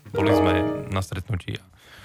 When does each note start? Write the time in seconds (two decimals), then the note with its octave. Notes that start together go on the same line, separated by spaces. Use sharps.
0.15 A#4
0.19 D#4
0.24 E5
0.29 D5
0.34 G#4